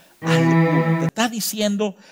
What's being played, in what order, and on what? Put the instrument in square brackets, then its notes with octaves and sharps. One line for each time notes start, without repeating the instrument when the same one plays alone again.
[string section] E3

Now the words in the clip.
alguno. Te está diciendo,